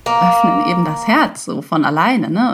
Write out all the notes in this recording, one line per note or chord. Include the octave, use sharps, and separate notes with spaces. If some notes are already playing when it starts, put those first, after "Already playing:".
A#3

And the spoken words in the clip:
öffnen eben das Herz so von alleine, ne?